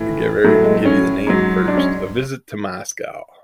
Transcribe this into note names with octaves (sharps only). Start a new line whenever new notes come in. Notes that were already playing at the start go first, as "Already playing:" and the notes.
Already playing: A2 E3
A2 F#3 A3
A3
G#3
A3
C#4
G#2 F#3
D4
C#4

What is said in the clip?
get ready to give you the name first. A Visit to Moscow